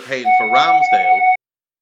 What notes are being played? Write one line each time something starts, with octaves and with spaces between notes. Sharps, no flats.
F#5